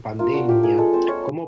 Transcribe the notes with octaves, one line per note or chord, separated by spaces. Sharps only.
A#3 F4
D4 F#4
F4 G4
A#3 G#4
G#3 A4
C4 C5
F4 C#5